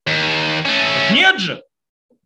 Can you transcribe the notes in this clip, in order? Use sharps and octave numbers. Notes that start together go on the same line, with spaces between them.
D#2
A3 C#4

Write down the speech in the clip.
Так нет же.